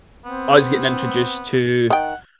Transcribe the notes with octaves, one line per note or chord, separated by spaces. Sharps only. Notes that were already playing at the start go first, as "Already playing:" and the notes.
B3 C4
D#3 F#5 G5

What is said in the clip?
us getting introduced to